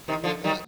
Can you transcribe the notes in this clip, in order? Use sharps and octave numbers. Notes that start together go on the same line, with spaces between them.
C3 D#3
D3 F3
D#3 G3